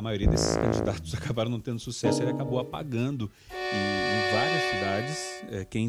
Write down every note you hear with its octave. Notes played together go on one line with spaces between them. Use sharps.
A1 E2 D#3
C#3 B3 D4 D#4 G#4 A#4
F#4 D5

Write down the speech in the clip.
maioria desses candidatos acabaram não tendo sucesso, ele acabou apagando. E em várias cidades, é, quem